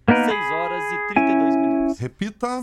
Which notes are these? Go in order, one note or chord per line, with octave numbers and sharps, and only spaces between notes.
A#3 B3 D#4 A#4 B4
G#4 B5
C#4 E4 G#5